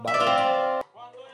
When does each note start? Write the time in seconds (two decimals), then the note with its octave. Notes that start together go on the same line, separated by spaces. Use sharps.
0.07 E5
0.14 D5
0.20 F4
0.27 C4